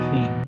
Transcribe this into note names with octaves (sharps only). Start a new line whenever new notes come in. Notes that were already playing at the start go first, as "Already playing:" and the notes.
Already playing: E2 B2 F#3 B3 D#4